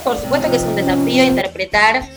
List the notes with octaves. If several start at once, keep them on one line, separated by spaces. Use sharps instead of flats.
D5
C3
C3 F3 D#4
C#4
C4